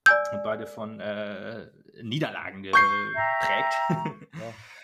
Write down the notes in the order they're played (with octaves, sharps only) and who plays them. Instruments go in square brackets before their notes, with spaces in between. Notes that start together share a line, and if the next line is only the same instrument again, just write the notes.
[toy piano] D5 G#5 E6 [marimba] G6
[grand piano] C#6 G6 C7
[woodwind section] E5 G5 A#5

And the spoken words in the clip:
und beide von äh, Niederlagen geprägt. Ja.